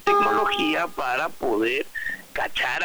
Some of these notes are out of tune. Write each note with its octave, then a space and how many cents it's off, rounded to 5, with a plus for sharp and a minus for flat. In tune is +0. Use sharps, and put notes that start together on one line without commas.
G#4 -40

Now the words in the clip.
tecnología para poder cachar